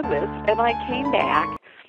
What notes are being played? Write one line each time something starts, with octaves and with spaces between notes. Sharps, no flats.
D2 D3 A5
A5
G#5
G#1 G#2 D#3 A5
B5
C6
C#6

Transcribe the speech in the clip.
list. And I came back